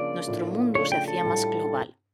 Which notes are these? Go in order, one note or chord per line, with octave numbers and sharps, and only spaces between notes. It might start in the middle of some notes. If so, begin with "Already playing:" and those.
Already playing: C#3 F3 A#3 D4 F4 D5
A2 F3 A#3 D4 F4
C#3 F3 A3 D4 F4 C#5
G5
A4
A2 G3 D4 F4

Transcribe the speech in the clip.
Nuestro mundo se hacía más global.